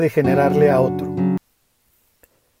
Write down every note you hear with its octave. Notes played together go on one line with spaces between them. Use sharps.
F#2 C#3 F#3 D4 F#4
C#3 F#3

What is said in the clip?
de generarle a otro